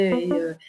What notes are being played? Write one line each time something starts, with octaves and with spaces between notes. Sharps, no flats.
B3
D4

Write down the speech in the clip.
et euh,